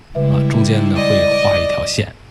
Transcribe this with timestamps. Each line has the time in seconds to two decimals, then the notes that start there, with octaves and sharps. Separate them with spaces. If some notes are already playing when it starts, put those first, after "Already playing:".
0.15 C#3 G3 G#3 E4 B4 E5
0.96 D5 D#5